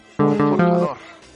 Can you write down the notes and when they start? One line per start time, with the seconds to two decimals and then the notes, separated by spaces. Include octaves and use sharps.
0.19 D3 G#3
0.39 D3
0.50 F#4
0.59 F3